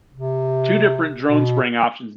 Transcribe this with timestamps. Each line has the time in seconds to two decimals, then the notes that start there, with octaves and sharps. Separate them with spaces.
0.14 C3
1.28 B2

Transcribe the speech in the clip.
two different drone spraying options.